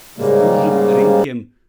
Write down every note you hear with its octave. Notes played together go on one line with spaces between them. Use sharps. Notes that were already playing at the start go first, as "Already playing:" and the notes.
G#2 C#3 G3 G#3 A#3